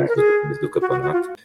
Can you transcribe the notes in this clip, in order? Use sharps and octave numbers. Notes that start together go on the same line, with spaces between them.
A#4
G#4
F#4
F#4
F#4
F4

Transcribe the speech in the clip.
os mesmos do começo do campeonato.